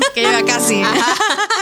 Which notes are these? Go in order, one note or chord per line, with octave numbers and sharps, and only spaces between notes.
D3 F#3 B3 D4 G4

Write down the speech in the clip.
que ya casi.